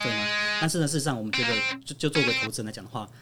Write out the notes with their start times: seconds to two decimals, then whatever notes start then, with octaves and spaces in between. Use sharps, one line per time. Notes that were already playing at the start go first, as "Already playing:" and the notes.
Already playing: G#3
1.34 C4
1.42 A#3
1.50 C4
2.16 C#4
2.28 C4